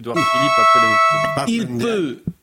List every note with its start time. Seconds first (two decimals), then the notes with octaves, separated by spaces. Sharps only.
0.16 E5 C#6 E6